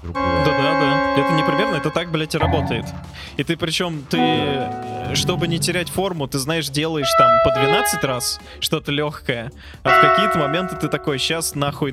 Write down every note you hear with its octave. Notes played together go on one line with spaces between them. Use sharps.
C#4 C5 C#6
F2 C#3 F#3 D4
B3 F#4
A2
G1 F2 C#3
E5
G#4
F#4 E5 F5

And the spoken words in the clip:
грубо говоря. Да-да-да. Это не примерно, это так, блядь, и работает. И ты причем, ты, э, чтобы не терять форму, ты знаешь, делаешь там по 12 раз что-то легкое, а в какие-то моменты ты такой, сейчас нахуй